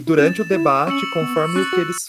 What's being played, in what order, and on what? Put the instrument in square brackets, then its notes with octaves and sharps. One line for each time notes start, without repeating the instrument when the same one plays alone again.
[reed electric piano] E4
[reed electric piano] C#4 [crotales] A6 E7
[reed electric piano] E4
[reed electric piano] C#4 [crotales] C#6 E6 C#7 F#7
[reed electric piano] B3
[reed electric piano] C#4 [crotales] C#6 F#6 A6 C#7 F#7
[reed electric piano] F#4